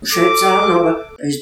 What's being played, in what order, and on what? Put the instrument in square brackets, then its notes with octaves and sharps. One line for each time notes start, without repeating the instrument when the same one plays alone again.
[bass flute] A4 [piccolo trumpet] D6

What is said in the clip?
Šecānova, es